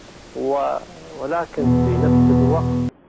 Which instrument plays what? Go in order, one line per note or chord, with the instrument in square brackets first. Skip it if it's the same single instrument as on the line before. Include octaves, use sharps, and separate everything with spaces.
[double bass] E2 B2